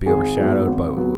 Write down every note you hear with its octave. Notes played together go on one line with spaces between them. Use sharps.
G#1 G#4
G#2 F#3 B3
G#1
F#3 B3